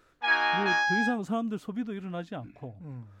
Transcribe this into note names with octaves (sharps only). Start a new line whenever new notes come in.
A#3 D#4 F#4 G#5
G#5